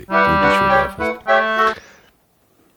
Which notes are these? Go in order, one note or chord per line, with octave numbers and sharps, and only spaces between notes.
G3 E4 G4 B4 F#5
D4 F#4 B4 D5 F#5
G4 C#5 G5
A3 E4 B4 F#5
A3 G4 C#5 E5 G5
F#4 A4